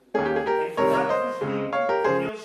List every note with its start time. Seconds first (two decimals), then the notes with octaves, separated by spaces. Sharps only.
0.14 D#2 D#3 A#3 C#4 G#4
0.25 G4
0.36 G#4
0.46 G4 A#4
0.77 C2 C3 D#3 G3 A#4 C#5
0.93 A#4 C#5
1.09 C5 D#5
1.41 C#2 C#3 G#3 C4
1.72 C#5 F5
1.89 G4 A#4
2.04 C#3 F3 G#4 C5